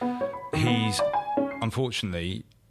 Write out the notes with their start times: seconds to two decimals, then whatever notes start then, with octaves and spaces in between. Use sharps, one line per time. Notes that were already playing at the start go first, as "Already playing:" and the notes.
0.01 B3
0.21 C#5
0.33 B5
0.53 D#3
0.67 B3
0.99 D5
1.13 G#5
1.37 C#4
1.51 C7